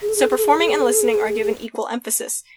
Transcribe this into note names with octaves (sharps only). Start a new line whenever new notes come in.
G#4
A4
G#4
A4
G#4
A4
G#4
A4
G#4
A4
G#4
A4
G#4
A4
G#4
A4
G#4
A4
G#4
A4
G#4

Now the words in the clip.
so performing and listening are given equal emphasis.